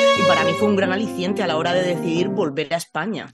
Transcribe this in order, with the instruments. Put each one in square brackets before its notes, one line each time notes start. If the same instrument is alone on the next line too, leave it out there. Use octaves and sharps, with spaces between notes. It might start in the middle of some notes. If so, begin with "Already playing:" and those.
Already playing: [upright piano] A#3 [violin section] C#5
[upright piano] G#2
G3
G#2
C4
F4
G3
C3
D#3
A#3
C3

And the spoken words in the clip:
Y para mí fue un gran aliciente a la hora de decidir volver a España.